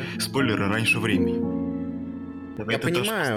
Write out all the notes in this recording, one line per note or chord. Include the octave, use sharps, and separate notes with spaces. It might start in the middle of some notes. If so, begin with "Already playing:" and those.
Already playing: A2 F3
A2
F#2 D#4
F#2
F3
C4
F2 A#3
F2 C#4